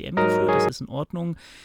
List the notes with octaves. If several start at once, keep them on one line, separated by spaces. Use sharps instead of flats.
G#2 F#3 A#4 D#5
G#4 C#5